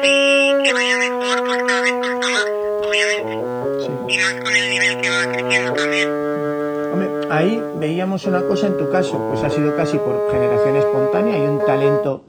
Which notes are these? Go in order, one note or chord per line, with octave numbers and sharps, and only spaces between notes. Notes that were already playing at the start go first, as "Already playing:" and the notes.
Already playing: C#4
B3
G#3
A2
B2
C#3
B2
B2
D3
C#3
A2
D3
G#3
G#3
G#3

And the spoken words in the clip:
y que vaya mejor, pues cada vez cuesta más, obviamente. Sí. Y más con el nivel que va creciendo también. Hombre, ahí veíamos una cosa en tu caso, pues ha sido casi por generación espontánea, hay un talento